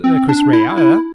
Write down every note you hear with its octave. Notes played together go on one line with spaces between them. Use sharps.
C4
D4
E4
E4